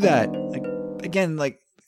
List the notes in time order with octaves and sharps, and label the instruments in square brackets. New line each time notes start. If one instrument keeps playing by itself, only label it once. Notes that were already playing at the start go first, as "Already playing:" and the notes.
[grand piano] D#3 G3 B3 D4 [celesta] D#5
[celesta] C5
B4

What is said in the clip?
that? Like again, like